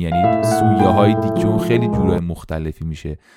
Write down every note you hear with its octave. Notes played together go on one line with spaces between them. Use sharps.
F5
A2 E5
A2
F#5
A2
A2 G5
A2
A2
F3
F3
G#3
C#2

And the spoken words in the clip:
یعنی سویه های دیگه خیلی جورای مختلفی میشه.